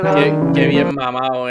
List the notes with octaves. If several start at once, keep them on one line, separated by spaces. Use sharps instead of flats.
E3
D#3 D4
C#3 E3
F3 A#3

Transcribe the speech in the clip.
grande, qué bien mamados